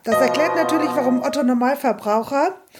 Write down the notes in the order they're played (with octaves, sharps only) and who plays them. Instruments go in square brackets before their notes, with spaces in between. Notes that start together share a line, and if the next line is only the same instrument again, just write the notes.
[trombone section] B2 F3 [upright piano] D#5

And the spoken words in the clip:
das erklärt natürlich, warum Otto Normalverbraucher